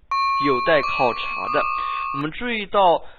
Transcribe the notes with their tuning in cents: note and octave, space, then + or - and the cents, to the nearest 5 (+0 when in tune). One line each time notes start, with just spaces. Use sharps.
C#6 -20
D6 -15
D#6 -35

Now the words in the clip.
有待考察的。我们注意到，